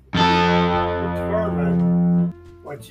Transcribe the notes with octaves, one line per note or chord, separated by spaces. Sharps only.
F2 A4